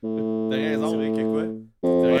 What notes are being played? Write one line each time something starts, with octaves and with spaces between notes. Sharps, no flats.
A2
F2